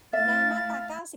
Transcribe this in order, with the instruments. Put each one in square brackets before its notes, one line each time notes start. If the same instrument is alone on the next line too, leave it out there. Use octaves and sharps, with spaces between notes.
[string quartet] A3 E4 [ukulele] E5 [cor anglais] F5 [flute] A6